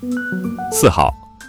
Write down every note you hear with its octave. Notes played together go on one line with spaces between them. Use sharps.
B3
F#6
F#3
A#3
F#5
A4